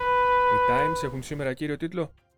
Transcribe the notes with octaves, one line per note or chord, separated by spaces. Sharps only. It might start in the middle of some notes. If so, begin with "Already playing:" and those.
Already playing: B4